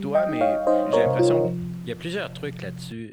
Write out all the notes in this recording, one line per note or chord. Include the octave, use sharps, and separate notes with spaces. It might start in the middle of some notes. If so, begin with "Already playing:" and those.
Already playing: G3
D#5 G5
D#4
C#5 F5
D#4 C5 D#5
A#4 C#5
C3
F4
F3